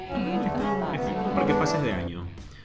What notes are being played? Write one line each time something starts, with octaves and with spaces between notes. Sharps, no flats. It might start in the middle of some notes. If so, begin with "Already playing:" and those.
D3 C#4
B3
D3
B3
E2 A3
C#3 C#4
D2 A3
D2 B3
D3 A3
B3
E2
C#4
E3 D4
E3 D4
D2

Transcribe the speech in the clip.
Ah, están están, están fáciles. como para que pases de año.